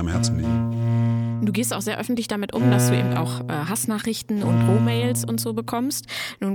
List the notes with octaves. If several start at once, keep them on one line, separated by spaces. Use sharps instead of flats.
A#2
A#2
A#2
B2
A#2